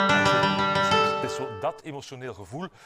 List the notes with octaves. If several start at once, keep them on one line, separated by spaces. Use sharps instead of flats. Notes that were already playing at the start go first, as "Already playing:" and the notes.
Already playing: G3 A4
D4
G3
G3
G3
G3
A4